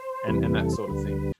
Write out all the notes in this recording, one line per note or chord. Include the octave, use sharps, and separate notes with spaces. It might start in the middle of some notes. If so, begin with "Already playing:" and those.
Already playing: C5
E2 C3 E3 G3 B4
B4
A4
C5
D2 D3 G3 B4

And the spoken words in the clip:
and and that sort of thing.